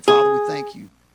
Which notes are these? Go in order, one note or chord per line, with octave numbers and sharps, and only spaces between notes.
G#4